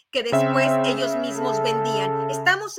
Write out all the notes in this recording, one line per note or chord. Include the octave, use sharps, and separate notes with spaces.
C#3 C4 E5
A4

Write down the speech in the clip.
que después ellos mismos vendían. Estamos